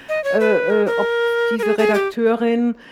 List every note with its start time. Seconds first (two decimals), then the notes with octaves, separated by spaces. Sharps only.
0.09 D#5
0.24 C#5
0.40 B4
0.70 A#4
0.86 A#4
1.59 A#4
1.63 G#4
1.78 G#4
1.94 G4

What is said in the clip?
äh, äh, ob diese Redakteurin,